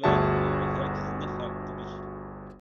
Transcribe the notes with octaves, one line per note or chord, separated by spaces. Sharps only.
G1 D2 F#4 G#4 E5 A5